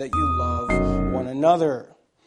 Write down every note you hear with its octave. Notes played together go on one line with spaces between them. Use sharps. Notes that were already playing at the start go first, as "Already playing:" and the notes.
E2 D#6
F1 B1 F#2 D#5 C7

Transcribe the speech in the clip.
that you love one another.